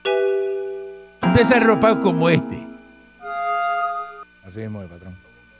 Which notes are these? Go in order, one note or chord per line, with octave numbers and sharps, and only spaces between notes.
G4 B4 E5 G#5
A#3 C4 E4 G#4 A#4
G#4 F5 D#6